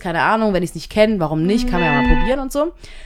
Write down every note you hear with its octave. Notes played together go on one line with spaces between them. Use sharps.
B3
B4 A5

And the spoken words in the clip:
Keine Ahnung, wenn ich es nicht kenne, warum nicht? Kann man ja mal probieren und so.